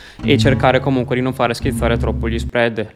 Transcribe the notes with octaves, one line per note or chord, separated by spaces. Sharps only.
D#2 A2
F2 C#3
F1 A#2
C#2 B2